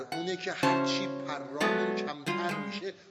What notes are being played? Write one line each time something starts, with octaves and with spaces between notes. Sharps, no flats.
F#5
C#3 C#4 E4 F#4 C5 A5
F#3 G#3 A3 B3 F#4 D5
F#3 G3 F4
G3 G#3